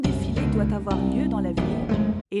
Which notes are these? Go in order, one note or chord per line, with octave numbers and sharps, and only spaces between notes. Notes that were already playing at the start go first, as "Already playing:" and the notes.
C2 F#2
C#2 B2 D3 D#3
C2
D#1 A#1 G#2
F2 G#3 A3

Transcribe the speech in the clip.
défilé doit avoir lieu dans la ville et